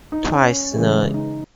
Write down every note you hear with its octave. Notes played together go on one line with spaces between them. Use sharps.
D#4
C#4
C#3 E3 G#3
D#4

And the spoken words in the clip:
，Twice 呢，